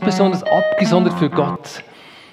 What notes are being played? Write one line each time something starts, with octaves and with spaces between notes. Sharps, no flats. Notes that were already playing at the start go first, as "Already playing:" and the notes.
F#3
D#5
A3
F2
F2